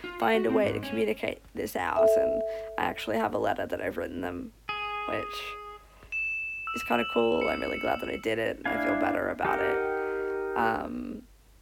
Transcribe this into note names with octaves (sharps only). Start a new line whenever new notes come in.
F4
F#5
F#4
C4
G#2
C#4
A4 E5
G#4
E7
E6
F#7
C#7
D4 E4 F5 G#5
D#4 G4 A#4 F#5 G5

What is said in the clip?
find a way to communicate this out. And i actually have a letter that i've written them which is kind of cool. I'm really glad that i did it and i feel better about it. Um,